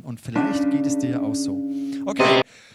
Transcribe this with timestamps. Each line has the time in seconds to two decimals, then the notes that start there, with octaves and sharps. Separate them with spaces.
0.35 C#3 D4
2.20 C3 B4 D#5